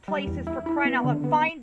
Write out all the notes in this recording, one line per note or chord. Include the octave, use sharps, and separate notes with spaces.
G3
E2
E4
E4
B3
D3
B3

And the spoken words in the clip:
places for crying out loud. Find